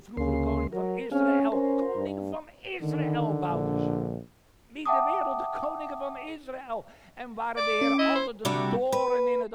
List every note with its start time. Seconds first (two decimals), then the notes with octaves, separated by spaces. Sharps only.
0.17 D2 C#3 A#3 C6
0.73 F#3 A#4
1.12 C4 C#4 G#4 F5
1.52 C#4 A#4 C5
1.96 G2
2.82 D3 D#3
3.49 A#1
4.86 E5 F#5 G5 A5 D6 D#6
7.57 D5 D6
7.81 C#4
7.99 E4 D#5
8.15 C5
8.45 C3 G3 A3 D4 F#4
8.92 B4